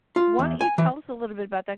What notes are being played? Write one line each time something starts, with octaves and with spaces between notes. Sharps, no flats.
F4
E2
G#5
E3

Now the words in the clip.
why don't you tell us a little bit about that?